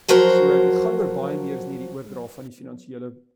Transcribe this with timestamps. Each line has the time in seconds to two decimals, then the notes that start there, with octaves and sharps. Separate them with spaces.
0.08 F3 F#3 F#4 A#4 C5